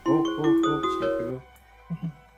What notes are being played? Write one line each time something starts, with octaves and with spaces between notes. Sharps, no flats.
E4 C6
G#4 C5 C#6
E4 D6
G#4 C5 D#6
F#4 D#6
A#4 C#5